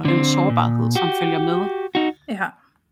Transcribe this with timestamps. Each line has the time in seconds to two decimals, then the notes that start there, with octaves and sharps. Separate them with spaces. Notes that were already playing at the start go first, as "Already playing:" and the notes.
0.05 D3 C4
0.50 A#2
0.95 F#4 G4
1.95 D#4 F#4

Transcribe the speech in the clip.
og den sårbarhed, som følger med. Ja.